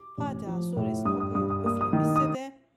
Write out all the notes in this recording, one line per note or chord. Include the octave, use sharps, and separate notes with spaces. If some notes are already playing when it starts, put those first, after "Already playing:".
Already playing: D6
A1
F3
A2
G2 D#6
D#6
G2 D#6
D#6
A#3 D#6
D#6
D#3
D#6